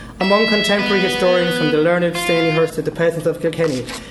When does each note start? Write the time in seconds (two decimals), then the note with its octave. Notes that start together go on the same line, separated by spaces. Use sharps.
0.21 E5
0.79 B3 B4
2.15 F4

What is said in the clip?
Among contemporary historians from the learned Stanihurst to the peasants of Kilkenny,